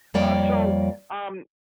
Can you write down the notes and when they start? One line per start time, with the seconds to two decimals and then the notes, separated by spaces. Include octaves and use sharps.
0.14 F2 G3 A#3 C#5 D5 G5